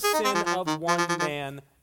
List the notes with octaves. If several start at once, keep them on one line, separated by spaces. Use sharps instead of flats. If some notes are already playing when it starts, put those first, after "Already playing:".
G#4
D#4
C4
F3
F3
D#3
F3
F3
F3
F3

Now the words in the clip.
sin of one man,